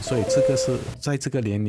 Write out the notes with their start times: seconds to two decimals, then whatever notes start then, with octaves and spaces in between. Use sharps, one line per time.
0.07 E5
0.12 B4
0.17 A4
0.22 E5
0.27 C5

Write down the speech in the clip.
所以这个是在这个年龄。